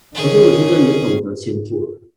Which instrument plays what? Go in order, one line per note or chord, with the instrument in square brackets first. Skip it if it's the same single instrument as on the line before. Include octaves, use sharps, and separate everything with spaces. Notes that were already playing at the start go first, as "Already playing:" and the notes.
[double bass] D#3 [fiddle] C#4 G#4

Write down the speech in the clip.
首先，我觉得你要懂得先做